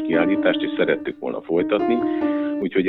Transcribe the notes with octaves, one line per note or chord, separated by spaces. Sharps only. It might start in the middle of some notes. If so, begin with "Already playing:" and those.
Already playing: D#4
D4
D#4
D#4
F4
D#4
D4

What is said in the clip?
kiállítást, és szerettük volna folytatni, Úgyhogy